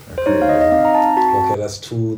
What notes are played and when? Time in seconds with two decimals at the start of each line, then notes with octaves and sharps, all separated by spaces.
0.18 C5
0.26 D#4 C#5
0.42 F5
0.49 D#5
0.61 D#5
0.71 C4 F5
0.85 A#5
0.94 A5
1.17 F#4 A5